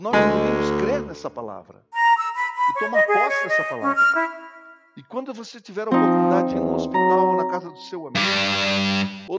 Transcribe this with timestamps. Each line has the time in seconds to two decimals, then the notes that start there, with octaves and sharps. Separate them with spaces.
0.13 D2 G#3
1.94 A#5
2.17 E6
2.35 B5
2.56 B5
2.76 C#5
2.93 D#5
3.07 G#4
3.28 C#5
3.47 D#5
3.83 C#4
3.95 F6
4.15 E4
5.91 F3 C4 D#4
6.52 E2
6.94 F#3 A#5
8.15 G2 G3